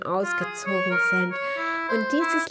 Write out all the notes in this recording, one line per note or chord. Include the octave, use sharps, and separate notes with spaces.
F4
G#4
C#5
A#4
C#5
E4
C5
E4